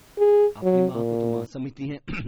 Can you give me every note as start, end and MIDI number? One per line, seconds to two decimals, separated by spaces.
0.18 0.46 68
0.63 0.85 54
0.95 1.39 46